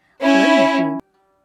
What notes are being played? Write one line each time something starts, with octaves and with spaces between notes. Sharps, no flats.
C#4 E4